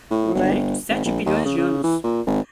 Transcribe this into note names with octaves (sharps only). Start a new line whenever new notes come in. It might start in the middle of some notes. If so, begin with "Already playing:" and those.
A2
G1
G#1
A#1
D#2
C#3
C#3
E3
A#2
G#1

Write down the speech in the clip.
Né? Direito. 7 bilhões de anos